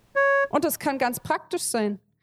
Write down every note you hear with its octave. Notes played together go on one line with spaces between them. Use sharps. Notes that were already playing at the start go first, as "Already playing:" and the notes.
C#5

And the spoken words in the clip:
Und das kann ganz praktisch sein.